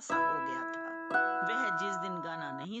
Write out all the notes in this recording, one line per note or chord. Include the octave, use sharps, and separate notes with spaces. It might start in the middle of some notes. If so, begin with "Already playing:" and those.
E4 E5
E5 F#5